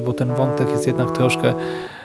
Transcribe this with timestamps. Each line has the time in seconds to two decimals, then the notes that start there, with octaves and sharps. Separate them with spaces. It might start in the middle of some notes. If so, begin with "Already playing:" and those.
Already playing: D4 F#4 A4 D5
0.11 D4
0.29 D3 D5
0.47 A4
0.66 F#4
0.85 E3 F#4
1.03 C#6
1.23 F#5
1.42 B4
1.60 F#4